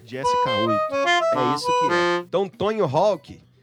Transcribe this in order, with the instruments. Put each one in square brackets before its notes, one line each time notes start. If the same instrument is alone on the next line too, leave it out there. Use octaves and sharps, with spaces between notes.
[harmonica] B4
C5
D#5
C#4
F4
E5
D3
B4
F3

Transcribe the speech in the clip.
De SK8. É isso que é. Então, Tonho Hawk,